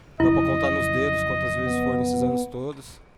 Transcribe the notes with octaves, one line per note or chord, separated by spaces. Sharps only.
F2 C#3 F#3 E4 D#5
B3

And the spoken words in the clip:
Dá para contar nos dedos quantas vezes foram nesses anos todos.